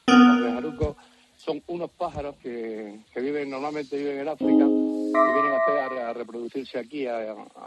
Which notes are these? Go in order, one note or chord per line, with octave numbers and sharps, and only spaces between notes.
B3 A#4
C4 D#4 G#4
E5 C6 D6 A#6 B6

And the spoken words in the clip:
Los abejarucos son unos pájaros que, viven, normalmente viven en África y vienen a, hacer, a, reproducirse aquí, a,